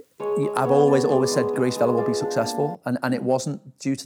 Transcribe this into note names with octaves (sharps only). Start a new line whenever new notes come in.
G#3 C#5
G#3
B3 C#5
G#3 D5
G#3 D5
G#3
G#3
G#3
F4 D5
D4
A#3